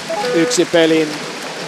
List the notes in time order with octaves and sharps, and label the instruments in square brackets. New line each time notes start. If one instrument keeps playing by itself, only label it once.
[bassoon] E4
G#4
B3